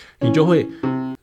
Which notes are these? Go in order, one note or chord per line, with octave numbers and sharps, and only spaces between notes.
E3 C#4
C3